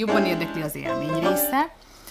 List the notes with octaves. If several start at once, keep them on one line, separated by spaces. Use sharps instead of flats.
G#3 C#4 D4 E4 G4
E4 C5
E4 C5
C#4 D4 G4 D5